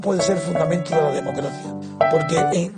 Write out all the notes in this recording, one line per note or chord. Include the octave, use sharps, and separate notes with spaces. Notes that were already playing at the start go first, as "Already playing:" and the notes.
Already playing: D3
E2 C#5 E5
D3 C#5 E5
F#3 E5 G5
D3
G2
D3 E5 G5
D3 D5 F#5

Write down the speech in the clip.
puede ser fundamento de la democracia porque